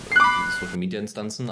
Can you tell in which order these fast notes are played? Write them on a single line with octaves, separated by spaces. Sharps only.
C7 F#6 D6 B5